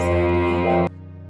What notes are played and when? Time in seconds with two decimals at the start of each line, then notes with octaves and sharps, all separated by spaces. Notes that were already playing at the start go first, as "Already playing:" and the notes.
Already playing: F2 F3 F4 A#4 D#5 G5
0.63 F4 A#4 C#5 E5 G5